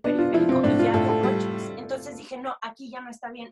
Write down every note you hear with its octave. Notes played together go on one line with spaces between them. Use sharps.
B3 D4
F4
F3 E4
C4
A2 D4
F4
A2 A4
A4
G3